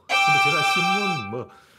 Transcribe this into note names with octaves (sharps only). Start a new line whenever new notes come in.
G5 D6 E6